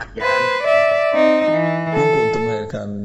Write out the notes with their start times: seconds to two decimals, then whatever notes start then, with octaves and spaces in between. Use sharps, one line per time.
0.22 B4 C5
0.64 D5 E5
1.13 C4 D#4
1.51 E3
1.94 A4